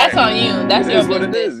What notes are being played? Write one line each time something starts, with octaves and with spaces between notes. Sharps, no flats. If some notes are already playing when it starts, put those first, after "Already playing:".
B2 G3 C#4 F#4
B2 G3 C#4 F#4
B2 G3 C#4 F#4
B2 G3 C#4 F#4